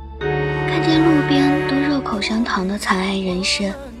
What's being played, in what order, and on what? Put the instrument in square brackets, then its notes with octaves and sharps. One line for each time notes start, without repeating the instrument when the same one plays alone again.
[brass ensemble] D3 [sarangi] F#3 [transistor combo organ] D#4 F#4 [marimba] G#4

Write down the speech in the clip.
看见路边都热口香糖的惨爱人士。